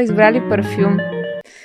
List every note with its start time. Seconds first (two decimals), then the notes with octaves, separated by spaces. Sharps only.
0.09 F3
0.23 D#4
0.36 F#3
0.50 G#2
0.65 G#4
0.79 F3
0.99 D5
1.12 A#4
1.24 D5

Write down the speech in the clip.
избрали парфюм.